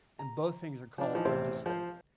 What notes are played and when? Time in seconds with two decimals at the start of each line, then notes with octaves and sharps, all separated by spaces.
0.19 A#5
0.98 F3 D4
1.13 E3 F3 D#4
1.25 A1 E2 C3 C4 C5
1.66 F3 C5